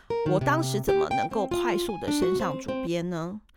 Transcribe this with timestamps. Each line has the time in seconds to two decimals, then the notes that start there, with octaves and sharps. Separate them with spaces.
0.10 A#4
0.26 D#3
0.41 C3
0.89 G4
1.11 G5
1.31 C4
1.51 F4
1.89 G#5
2.08 D4
2.22 F#4
2.40 C4
2.68 C4